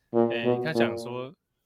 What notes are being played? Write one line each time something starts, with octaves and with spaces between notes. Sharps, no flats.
A#2
B2
A#2